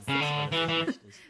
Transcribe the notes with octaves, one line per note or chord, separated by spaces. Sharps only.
C#3
D3
E3
E3